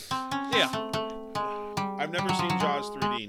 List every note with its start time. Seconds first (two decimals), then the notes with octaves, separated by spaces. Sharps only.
0.11 C4
0.31 C#4
0.52 C4
0.73 A3
0.93 A3
1.35 G#3
1.77 G3
2.18 G3
2.29 F#3
2.39 F3
2.50 F#3
2.60 G#3
3.02 G#3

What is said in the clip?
yeah. I've never seen Jaws 3D.